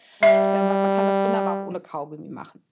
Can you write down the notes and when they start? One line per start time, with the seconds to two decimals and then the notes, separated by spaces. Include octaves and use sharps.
0.23 G3 E5